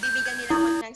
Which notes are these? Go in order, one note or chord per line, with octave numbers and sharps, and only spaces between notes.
G6
G#6
E4